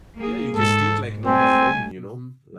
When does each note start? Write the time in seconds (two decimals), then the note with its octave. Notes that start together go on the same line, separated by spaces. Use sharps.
0.18 A#3 G#4
0.54 G#2 A4
1.26 G3 A3 C4 G#5